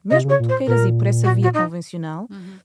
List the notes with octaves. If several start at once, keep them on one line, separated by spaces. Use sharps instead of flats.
C3 D#5
C#3
C#5
A#2
C5
A#2 A#4
F#4
F#4
D#4